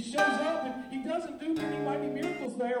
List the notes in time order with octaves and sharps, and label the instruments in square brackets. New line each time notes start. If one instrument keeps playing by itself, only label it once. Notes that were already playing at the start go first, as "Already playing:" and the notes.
[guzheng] A3 G#5 [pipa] G4 G5
[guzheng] D3 G#3
D#5 F5 A#5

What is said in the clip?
shows up and he doesn't do many mighty miracles there.